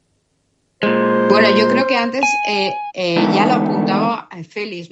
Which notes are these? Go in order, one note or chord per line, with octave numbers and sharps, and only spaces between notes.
A#2 G#3 C5
G#5
D3 E3 G#3 A3 B3 D#4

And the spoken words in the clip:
Bueno, yo creo que antes eh, eh, ya lo apuntaba Félix,